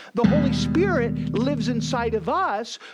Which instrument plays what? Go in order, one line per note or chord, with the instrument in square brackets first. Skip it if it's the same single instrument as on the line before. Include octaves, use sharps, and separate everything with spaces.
[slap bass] D#2 B2 G3 G#3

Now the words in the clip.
The Holy Spirit lives inside of us